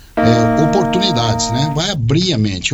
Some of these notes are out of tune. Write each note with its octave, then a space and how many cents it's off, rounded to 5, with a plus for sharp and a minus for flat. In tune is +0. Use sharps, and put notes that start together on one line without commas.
A#3 -20 D#4 +0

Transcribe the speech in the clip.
é, oportunidades, né? Vai abrir a mente.